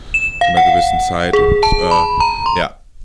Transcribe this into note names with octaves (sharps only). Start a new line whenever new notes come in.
E7
F5
F#5
G#4
A5
B5
A#5
C6